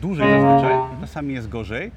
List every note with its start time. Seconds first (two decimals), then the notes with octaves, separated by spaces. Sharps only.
0.21 C#3 G#3
0.41 A#3
0.62 C3